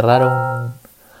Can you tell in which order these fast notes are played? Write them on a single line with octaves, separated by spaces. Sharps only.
A#5 G5 C5 E6 F6